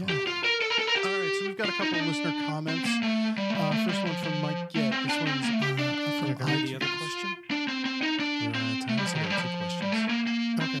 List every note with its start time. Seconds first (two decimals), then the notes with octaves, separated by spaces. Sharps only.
0.09 G4
0.27 F4
0.44 A#4
0.62 A4
0.70 A#4
0.79 A4
0.87 A#4
0.96 G4
1.65 F4
1.82 D#4
1.94 D#4
2.00 D4
2.68 C4
2.86 A#3
3.03 A3
3.38 G3
3.50 A3
3.55 G3
3.72 A3
3.89 G3
4.06 F3
4.23 F3
4.76 A3
4.92 C4
5.09 D4
5.27 C4
5.44 A#3
5.53 A3
5.62 G4
5.79 D4
6.48 D#4
6.82 F4
7.51 D4
7.68 C4
7.85 C4
8.03 D#4
8.20 D4
8.54 C4
8.89 A3
8.97 G3
9.06 F3
9.15 D#3
9.24 F3
9.30 G3
9.38 F3
9.82 G3
9.92 A3
10.09 A#3
10.27 A#3
10.61 C4